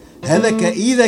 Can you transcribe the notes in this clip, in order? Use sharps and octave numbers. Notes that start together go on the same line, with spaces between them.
F3
D#3
A3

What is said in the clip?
هذاك إذا